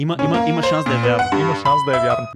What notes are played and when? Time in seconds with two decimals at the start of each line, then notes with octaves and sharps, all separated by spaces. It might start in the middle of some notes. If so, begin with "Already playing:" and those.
0.19 C#4
0.34 A#3
0.63 C5
0.86 A#2
1.03 B3
1.19 F#5
1.32 G2
1.65 B5
1.93 E5
2.10 D#6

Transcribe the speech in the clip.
Има, има, има шанс да е вярно. Има шанс да е вярно.